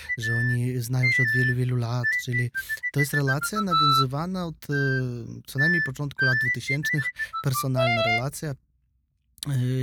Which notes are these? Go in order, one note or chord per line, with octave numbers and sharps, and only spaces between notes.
B6
A6
C7
B6
A6
A6
B6
B6
G6
A6
B6
B6
A6
G6
F6
E6
E6
G6
A6
G6
A6
B6
C7
A6
B6
A6
B6
A6
E6
D6
E5
F5
E5
F5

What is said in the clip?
że oni znają się od wielu, wielu lat, czyli to jest relacja nawiązywana od e, co najmniej początku lat 2000, personalna relacja.